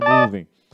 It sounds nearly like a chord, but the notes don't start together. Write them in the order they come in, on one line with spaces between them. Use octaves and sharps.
D5 A5 D#5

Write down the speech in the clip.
nuvem.